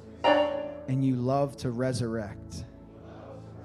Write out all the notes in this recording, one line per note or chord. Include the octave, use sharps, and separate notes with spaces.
D4 C#5 D5 G5 A#5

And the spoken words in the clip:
And you love to resurrect.